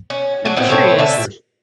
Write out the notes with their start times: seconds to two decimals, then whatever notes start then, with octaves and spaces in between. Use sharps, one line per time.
0.10 C#4
0.45 F#3 D4
0.57 B3 C4 E4
0.70 A2 A3 C4 C#5
0.98 D3 E5 A5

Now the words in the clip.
I'm Sorry, curious. Cheers.